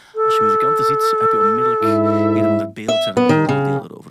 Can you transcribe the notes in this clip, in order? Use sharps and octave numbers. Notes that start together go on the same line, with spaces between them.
A4
G#2 E4 E5
E5
B3
D#3
C#3